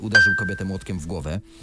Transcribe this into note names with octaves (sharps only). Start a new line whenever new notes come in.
G6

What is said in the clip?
uderzył kobietę młotkiem w głowę.